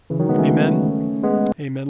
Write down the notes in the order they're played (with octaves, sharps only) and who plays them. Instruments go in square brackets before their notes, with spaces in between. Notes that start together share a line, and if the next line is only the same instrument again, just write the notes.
[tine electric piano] C#3 E3
D#3 F#3
G#3 B3
A3 C#4
G#3 B3